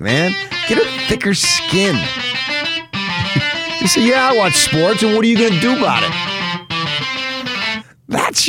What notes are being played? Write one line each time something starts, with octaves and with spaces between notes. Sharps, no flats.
G4
F4
E4
D4
C4
C4
F4
E4
E4
G4
E4
C4
B3
C4
D4
E4
G3
F3
G3
D4
E4
E4
F4
E4
F4
G4
G4
F4
D4
C4
A3
G3
E3
F3
G3
F3
E3
D3
C4
C4
B3
G3
A3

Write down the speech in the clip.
man. Get a thicker skin. just say, yeah, I watch sports, and what are you going to do about it? That's